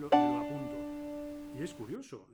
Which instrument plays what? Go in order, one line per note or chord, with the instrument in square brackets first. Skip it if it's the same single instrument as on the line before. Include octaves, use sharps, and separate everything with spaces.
[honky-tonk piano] D4 [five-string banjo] D5 F#5 A5